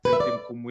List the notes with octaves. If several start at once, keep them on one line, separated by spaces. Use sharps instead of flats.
B4
E5
D5